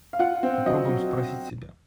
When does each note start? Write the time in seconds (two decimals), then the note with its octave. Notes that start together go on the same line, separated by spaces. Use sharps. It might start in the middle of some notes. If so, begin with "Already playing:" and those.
0.13 F5
0.19 F4 F#5
0.43 C4
0.66 F#3 D#5
0.89 F#3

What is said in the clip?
попробуем спросить себя,